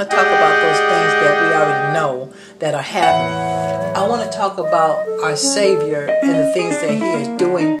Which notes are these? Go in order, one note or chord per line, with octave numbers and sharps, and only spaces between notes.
G4 G#4 D5 D#5 F#5 G5
E2 A2 E4 C#5 F#5
D#5
A4
C#4
A4
D#5
C#4
D#5
G#4
D4
A3
E4
A#3
D3
D#4